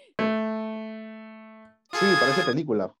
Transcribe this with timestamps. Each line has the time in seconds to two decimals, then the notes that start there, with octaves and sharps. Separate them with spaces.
0.19 A3
1.93 F4 G#4 A4 D#6 G#6